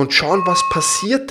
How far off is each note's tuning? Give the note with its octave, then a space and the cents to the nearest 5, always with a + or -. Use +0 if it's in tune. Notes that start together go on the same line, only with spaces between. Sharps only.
C#6 -35